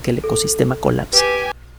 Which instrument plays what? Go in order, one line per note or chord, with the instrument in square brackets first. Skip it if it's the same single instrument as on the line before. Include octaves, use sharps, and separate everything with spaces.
[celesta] A4
[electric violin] G4 G#5 [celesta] B4